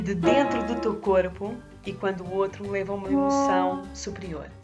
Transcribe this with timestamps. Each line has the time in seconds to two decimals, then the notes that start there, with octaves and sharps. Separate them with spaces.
0.23 E4 F4 C#5 D#5 G#5
3.09 C#4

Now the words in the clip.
de dentro do teu corpo e quando o outro leva uma emoção superior.